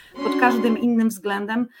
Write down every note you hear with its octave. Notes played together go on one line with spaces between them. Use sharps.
C#4 D4 F#4 C6